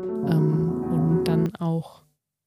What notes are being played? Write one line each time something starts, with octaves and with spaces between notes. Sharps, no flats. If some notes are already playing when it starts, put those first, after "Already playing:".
Already playing: F#3
A3
C#3
F#3
F#3
E2
E2
C#3
F#3
A3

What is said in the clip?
ähm, und dann auch